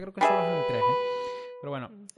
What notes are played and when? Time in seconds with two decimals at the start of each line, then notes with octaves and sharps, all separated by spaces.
0.21 G3 G#4 B4 E5
0.82 B5